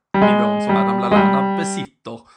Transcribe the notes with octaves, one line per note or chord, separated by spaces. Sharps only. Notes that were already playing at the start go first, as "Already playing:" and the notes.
G3
G#3
G3
G#3
G3